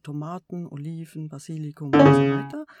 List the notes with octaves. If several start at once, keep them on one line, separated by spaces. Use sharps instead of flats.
D3
C#4
C#3